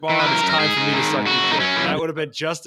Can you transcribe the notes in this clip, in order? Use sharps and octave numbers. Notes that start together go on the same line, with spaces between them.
E3
B4
F#2 A#4
F#2
A#4
G#2 G#4
G#2
D#3
G#2
C#3 F#4
F#2
D#4
F#2 C#4
E3